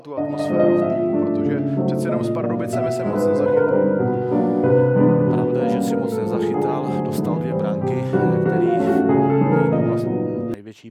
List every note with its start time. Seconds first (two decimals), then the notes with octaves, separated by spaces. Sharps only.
0.17 D3 D#5
0.39 D#5
0.49 F3 G#3 C4
0.59 D#5
0.81 F3 E5
1.13 A3 D4
1.45 C#3
1.77 F#3 A3 C4 D#4
2.09 A#2 D#5
2.40 F#3 A#3 D5
2.72 B2 E5
3.04 G#3 C4 D#4
3.15 B4
3.36 D3 C5
3.46 B4
3.56 A#4
3.66 G3 C4 D#4 B4
3.99 B2
4.31 F#3 A#3 D4
4.63 C3 B4
4.95 E3 G#3 B3 D4
5.27 B2
5.59 G3 A#3 C#4
5.90 A2 A#4
6.12 A4
6.22 F3 G#3
6.33 G#4
6.54 D3 G#4
6.86 F#3 A3 C4
7.18 E3
7.50 G3 C4
7.81 C3 G4
8.13 E3 G3 F#4
8.45 F3 F#4
8.66 F4
8.77 A3 C#4
8.87 F#4
9.09 C#3 G#4
9.30 A4
9.41 E3 A3 C#4
9.52 A#4
9.72 A#2 D#5
10.04 F#3 B3 D#4
10.36 A#2